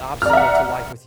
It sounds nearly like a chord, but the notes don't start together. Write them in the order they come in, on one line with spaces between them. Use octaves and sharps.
F6 D5 A#5 E5 F#5